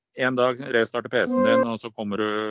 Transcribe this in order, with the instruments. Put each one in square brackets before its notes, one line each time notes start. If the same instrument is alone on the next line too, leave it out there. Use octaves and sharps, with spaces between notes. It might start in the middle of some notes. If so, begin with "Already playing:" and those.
[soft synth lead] B3 [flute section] C5
[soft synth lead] C#4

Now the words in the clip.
en dag restarter PC-en din, og så kommer du